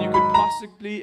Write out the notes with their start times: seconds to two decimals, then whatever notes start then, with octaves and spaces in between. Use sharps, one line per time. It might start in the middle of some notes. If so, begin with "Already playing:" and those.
Already playing: G#2 D#3 F#3
0.14 B5
0.34 A#5